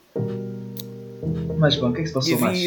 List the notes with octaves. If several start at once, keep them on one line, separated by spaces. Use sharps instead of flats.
B2 G3 A#4
E2 C3 E3 G#3 A#4
A#4
A4